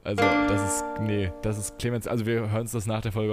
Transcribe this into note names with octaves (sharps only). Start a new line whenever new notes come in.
A#3 D4